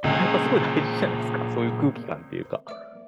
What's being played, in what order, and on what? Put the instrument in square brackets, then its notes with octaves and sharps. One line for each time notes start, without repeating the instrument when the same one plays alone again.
[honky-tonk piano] C#2 [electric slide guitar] A#2 G#4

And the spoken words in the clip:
やっぱすごい大事じゃないですか。そういう空気感っていうか。